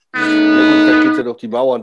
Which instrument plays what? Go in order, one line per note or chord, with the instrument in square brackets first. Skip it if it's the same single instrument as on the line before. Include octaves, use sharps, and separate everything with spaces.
[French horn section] C#3 A3 D#4 [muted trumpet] B3